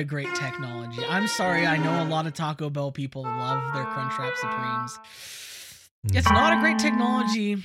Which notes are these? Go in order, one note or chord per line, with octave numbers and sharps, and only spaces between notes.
F4
A#4
A#4
C#3
D4
C3
A4
A#4
A3
B4
A3
G#3 A3 G5 B5 C#6